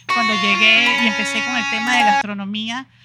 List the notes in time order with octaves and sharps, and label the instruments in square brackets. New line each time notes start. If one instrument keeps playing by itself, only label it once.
[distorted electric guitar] F#4 [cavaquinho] C#6
[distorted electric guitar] F4
F4
C#4
[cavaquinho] B5
A5
G#5
A5
G#5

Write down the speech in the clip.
cuando llegué y empecé con el tema de gastronomía,